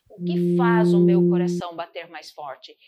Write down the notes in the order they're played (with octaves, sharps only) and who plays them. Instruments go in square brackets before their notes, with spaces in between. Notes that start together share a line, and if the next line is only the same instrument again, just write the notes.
[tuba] F3